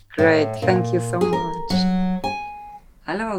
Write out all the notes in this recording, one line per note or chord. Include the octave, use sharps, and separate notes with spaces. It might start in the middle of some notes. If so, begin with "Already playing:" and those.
A2
A#2
G#4
A#4
F#3
G#5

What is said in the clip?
great. Thank you so much. Hello.